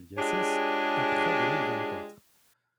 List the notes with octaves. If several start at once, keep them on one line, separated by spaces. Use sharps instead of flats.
G#3 D4 F4 G4 G#4 C#5